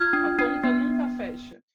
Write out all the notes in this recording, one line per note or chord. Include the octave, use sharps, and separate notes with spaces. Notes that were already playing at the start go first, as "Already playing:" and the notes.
Already playing: F4 F6 G#6
D4
D4
B3